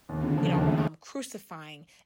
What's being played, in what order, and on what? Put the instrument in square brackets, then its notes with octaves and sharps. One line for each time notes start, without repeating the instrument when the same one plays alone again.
[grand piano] D#2 [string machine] C#3
[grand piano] D3
[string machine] C#3 [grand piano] F3
[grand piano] D#2
A3